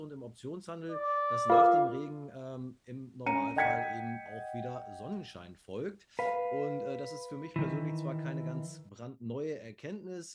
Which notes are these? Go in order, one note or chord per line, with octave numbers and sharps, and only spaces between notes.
D5
F4 A#4 F5 D6
C#4 A#5 C#7 D#7
D#5 F#5 G5 G#6 B6 C#7
B4 F5
D#3 E3